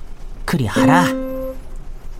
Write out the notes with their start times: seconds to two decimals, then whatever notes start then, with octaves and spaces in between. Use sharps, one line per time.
0.76 C4 C5